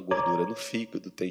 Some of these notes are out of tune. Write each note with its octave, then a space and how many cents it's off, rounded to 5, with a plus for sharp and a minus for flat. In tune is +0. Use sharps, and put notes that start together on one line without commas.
C#5 +0 A#5 +0 D6 +0